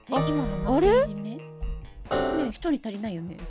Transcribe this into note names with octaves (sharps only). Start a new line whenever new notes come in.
D#3 D5
F#2 C3 A3 D4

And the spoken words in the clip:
あえ今あ7れページ目 ね一人足りないよね。